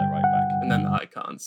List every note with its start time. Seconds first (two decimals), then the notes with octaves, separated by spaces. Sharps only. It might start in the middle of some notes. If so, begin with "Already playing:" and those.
Already playing: G2 D3 G3 G5
0.24 F#5
0.66 G2 D3 G3